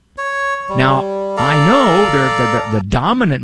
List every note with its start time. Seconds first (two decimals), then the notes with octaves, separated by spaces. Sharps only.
0.18 C#5
0.69 G3
1.37 A4 D5 F5 A#5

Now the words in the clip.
Now, I know the, the, the dominant